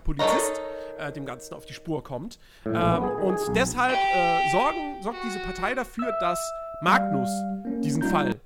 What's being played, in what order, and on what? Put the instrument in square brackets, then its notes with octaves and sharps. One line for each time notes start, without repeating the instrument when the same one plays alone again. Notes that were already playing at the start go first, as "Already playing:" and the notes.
[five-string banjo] D#3 A4 C#5 D#5 A#5
[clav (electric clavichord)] A2
A#1
B3
G#4
D#3
G#4
B1
[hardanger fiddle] G4
F#4
[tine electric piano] E5 E6
G3 F5
A#3 C#4
G3 D#4 F4 A#5 G6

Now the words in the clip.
Polizist äh, dem Ganzen auf die Spur kommt. Ähm, und deshalb äh, sorgen, sorgt diese Partei dafür, dass Magnus diesen Fall